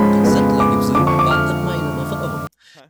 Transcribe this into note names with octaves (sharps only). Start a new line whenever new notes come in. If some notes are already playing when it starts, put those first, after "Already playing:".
Already playing: G#2 F3 G#3 C#4 B5
F2 C#3 G#3 B3
D6
F2 D3 F3 D6
C#6
D6
F6